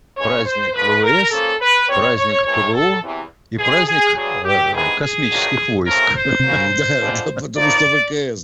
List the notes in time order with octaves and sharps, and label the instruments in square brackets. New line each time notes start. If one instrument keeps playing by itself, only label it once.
[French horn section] C#3 E3 G#3 C#4 C#5
C5
D3 F3 A3 B4
A#4
C#3 F3 A#3 C#4 A4
B4
B2 G3 C4 C#5
C#5
C3 E3 A3 C#4 C#5
A4
E2 C3 E3
C3 E3 G#3 G#4
G#4
G2 D3 F#3 G#4
G4
C3 E3 G#3 B3 D#4 G#4
G#4
G2 D#3 F#3 A#3 D4
C3 F3 A3 C#4 A#4
C5
C#3 F#3 A#3
F2 D3 F3 G#3
A2 F3 A#3 D#4 D5